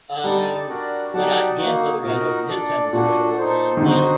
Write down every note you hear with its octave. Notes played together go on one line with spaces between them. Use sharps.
G3 D#4 A4 D5 A5
D4 F#4 A#4 D5
F#3 D#4 G4 D5 F#5 A5
A#3 D#4 F#4
A#2 D#4 F#4 A#4
D4 A4 D5
A#2 D4 F#4 A4
D#4 A4 C5
D#3
D3 D#4 F#4 C5